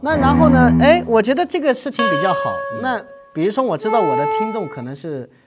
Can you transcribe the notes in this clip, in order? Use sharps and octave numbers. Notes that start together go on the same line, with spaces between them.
E2
C#5
A4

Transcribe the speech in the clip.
那然后呢？哎，我觉得这个事情比较好。嗯那比如说，我知道我的听众可能是，